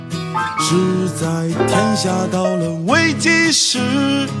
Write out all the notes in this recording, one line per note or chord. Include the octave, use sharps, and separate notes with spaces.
A5 C6 D#6 E6 G6
D#3 C#6 D#6 C#7
D1 C4 G4
C5 D#5 G5 C6 F#6
D#5